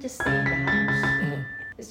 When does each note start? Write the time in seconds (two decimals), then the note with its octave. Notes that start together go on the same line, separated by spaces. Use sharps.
0.20 G#6
0.26 C#3 A6
0.42 C#3 B6
0.57 C#3
0.67 A6
0.72 G#3
0.88 C#3 A6
1.03 C#3 A6